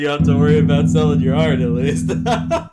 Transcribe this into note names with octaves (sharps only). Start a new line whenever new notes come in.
G#1 E2 G#2